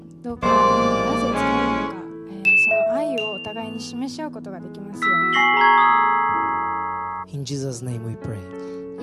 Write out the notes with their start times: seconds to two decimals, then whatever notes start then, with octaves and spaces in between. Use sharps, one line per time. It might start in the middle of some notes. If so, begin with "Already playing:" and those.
0.42 A#1 G3 G#3 A#3 C5 D5 D6
1.32 G#3 C#4
2.45 E7
2.71 E5
3.18 F7
5.02 E6 B6
5.33 G#5 C#6 A#6 C7 F#7 G7
5.57 A#5 C#6 G#6
5.78 D#6 E6